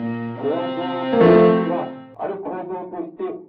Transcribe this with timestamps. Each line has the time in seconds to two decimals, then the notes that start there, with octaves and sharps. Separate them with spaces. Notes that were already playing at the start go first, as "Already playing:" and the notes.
Already playing: A#2 A#3
0.40 C3 C4
1.13 A#3
1.21 F3 A3